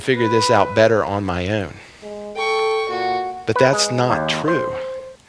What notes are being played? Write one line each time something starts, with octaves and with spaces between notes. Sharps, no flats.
B4
G#3
A4 G5 C#6
A#2 F#4
B4
G#3
D#2
C5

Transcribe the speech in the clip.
figure this out better on my own. But that's not true.